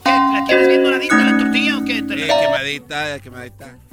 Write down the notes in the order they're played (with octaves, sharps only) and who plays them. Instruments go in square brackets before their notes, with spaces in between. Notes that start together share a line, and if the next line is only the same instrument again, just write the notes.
[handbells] C#4 F5 G5 C6
C#4 F#4 C5 D#5
A3 C#4 D#4 D#6 F#6 C#7
D5 E5 F5 A#5